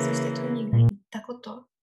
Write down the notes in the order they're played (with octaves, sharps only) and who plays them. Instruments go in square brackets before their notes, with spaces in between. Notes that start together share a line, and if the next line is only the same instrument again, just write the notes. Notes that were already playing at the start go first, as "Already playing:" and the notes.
Already playing: [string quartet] C#3 E3 A#3
[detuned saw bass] A#2